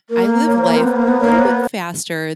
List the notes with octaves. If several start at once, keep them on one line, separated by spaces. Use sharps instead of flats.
A#3 A#4
C#5
C5
A#4
C4
B3 B4
A#3
C5
B3
A#3 C#5
C5
B3
B4